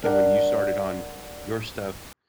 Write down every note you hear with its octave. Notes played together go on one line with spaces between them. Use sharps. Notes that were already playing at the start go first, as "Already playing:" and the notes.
G3 D4 A#4 D5 F#5 A#5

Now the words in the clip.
And when you started on your stuff,